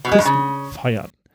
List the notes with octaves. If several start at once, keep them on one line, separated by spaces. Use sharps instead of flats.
B2
G#3
G2
C#3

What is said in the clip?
Christu feiern.